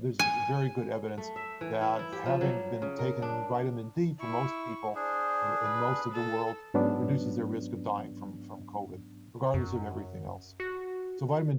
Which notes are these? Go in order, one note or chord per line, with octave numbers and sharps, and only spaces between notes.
G#5
A3
E5
E3
E4
E4
G4
F3
F#3
C#3
A#4
D4
E4 C#6
D4 G#4 C5
B4
A4
G#2 F#3 B3 C#4 D4
F#2
F#4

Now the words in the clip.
there's very good evidence that having been taking vitamin D for most people in, in most of the world reduces their risk of dying from, from COVID, regardless of everything else. So vitamin